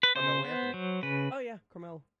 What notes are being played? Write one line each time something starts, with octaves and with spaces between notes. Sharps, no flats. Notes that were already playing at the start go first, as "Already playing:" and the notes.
B4
C#3 C5
B3
F#3
C#3 B4